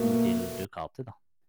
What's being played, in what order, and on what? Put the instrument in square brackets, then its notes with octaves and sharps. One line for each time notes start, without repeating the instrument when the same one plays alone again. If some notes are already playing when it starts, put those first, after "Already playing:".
Already playing: [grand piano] B2 A3 [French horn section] A#3
[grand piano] B2